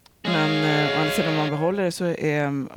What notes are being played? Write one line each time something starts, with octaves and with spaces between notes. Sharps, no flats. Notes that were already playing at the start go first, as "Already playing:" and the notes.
G#3 F#4 G#4 C#5 F5